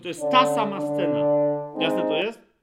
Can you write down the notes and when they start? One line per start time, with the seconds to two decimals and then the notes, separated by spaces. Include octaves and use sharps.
0.20 D3 C#4 D4
0.77 D3 D4
1.75 G#3 C4 D#4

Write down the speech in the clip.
To jest ta sama scena. Jasne to jest?